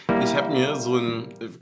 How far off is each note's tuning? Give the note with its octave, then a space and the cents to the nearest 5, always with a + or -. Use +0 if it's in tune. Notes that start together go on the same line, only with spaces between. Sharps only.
G3 +0 A#3 +0 E4 -15